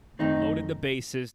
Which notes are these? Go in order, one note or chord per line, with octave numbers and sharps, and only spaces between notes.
F#2 D#3 A3 C4 D#4